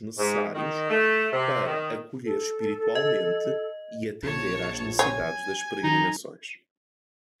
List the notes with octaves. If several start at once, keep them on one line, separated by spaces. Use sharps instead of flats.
G#2
D#3
A3
C3
D#3
A4
D#5
A#1 C#5 A5
C#5 G#5
D#3 D#4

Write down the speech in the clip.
necessários para acolher espiritualmente e atender às necessidades das peregrinações.